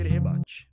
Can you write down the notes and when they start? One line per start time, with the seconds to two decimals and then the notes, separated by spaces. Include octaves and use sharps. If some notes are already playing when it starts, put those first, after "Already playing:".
Already playing: F2
0.10 C#3 F3